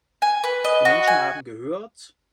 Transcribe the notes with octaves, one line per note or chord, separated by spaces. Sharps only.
G#5
B4
D#5
F#4
G#5